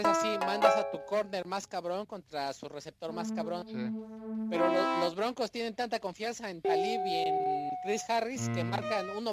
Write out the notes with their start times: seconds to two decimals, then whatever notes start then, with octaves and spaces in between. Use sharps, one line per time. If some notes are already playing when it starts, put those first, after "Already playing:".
0.04 E4
0.41 C#3
0.62 G#4 C#5 E5 G5
3.08 A3
4.55 C4 E4
6.65 G4 F#5
8.37 A#2
8.84 D#5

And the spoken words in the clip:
es así, mandas a tu corner más cabrón contra su receptor más cabrón. Sí. Pero lo- los Broncos tienen tanta confianza en Talib y en Chris Harris que marcan uno